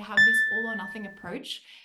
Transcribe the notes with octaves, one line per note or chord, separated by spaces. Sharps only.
A6